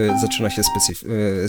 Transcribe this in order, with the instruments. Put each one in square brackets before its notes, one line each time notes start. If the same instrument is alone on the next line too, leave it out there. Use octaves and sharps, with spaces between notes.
[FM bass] C4 [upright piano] G5
[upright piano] A#5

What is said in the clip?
e, zaczyna się e,